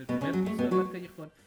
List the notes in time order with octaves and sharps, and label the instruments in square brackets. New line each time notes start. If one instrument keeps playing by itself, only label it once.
[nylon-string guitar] B2 B3
C#3 C#4
F#3
A3
B2 B3
F#3 F#4